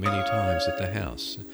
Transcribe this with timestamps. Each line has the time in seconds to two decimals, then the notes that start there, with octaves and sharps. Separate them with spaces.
0.06 C#5 F5 D#6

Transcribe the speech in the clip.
many times at the house